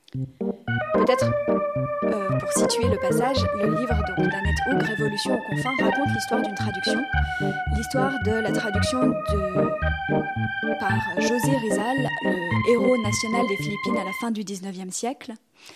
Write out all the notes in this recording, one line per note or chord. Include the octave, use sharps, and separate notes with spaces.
C3
G3 A#3
A#2 F#5
D#5
G3 A#3 D#4 C5
C5
A#2 D5
G3 A#3 D#4
C3
G3 A#3 D#4
C3 D#5
D5
G3 A#3 D#4 C5
A#4
F#2 C5
C5
D#3 A3 A#4
C5
F#2 D5
D#3 A3 D#5
D#2 F#5
D#5
F#5
D#3 F#3 G5
A5
D#2 A#5
G5
D#3 F#3 F#5
A5
D3
G3 C4 D#4
D3 A#5
C6
G3 C4 D#4 A#5
G5
A2
A3 C4 D#4
A2
A3 C4 D#4
D2 F#5
D3 G3
D2
D3 G3
F#2
D#3 A3 C4 D#4
F#2 D#5
D#3 A3 C4 D#4
D#2
D3 G3 A#3 D#4
D#2 G5
D3 G3 A#3 D#4
A2
A3 D4
A2 A5
A3 D4 A5
D3 A#5
G3 C4 D#4
D3
G3 C4 D#4
A2 C6
G3 C4
A2
G3 C4
D3
G3 A#3 D4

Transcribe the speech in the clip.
Peut-être euh, pour situer le passage, le livre donc d'Annette Haug, Révolution aux confins, raconte l'histoire d'une traduction, l'histoire de la traduction de par José Rizal, le héros national des Philippines à la fin du XIXe siècle,